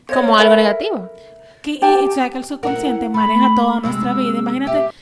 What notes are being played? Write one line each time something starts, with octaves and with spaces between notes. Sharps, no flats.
C5 C#5 D#5
A4 A#4 E5 B5
G4 G5 A5
E4 A#4 F#5
A3 B5
F#2 C3 G#3 E6
G4 E5